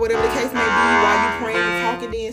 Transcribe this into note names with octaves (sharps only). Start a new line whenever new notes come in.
D2
E2
F3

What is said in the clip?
whatever the case may be while you praying and talking, then